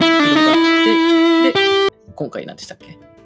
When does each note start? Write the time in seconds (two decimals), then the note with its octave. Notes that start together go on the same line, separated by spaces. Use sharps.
0.01 E4
0.19 D4
0.35 D#4
0.53 E4
1.56 G4